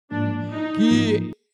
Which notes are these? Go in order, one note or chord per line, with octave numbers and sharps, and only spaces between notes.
G#2 F3 A#3 D4
D#4
G#2 F3 A#3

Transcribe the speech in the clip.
que